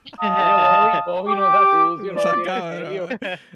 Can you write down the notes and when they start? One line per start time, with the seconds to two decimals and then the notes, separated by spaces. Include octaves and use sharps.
0.19 D#5 F5 A5 D#6
1.27 G4 D6
2.15 D5